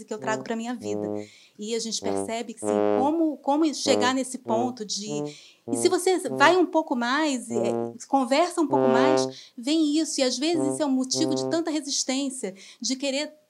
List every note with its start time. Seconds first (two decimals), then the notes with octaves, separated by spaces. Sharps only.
0.20 C3
0.82 G#2
2.03 G2
2.64 G#2
3.86 G#2
4.47 A#2
5.08 D3
5.67 A#2
6.29 C3
7.51 A#2
8.71 C3
10.55 C3
11.15 C3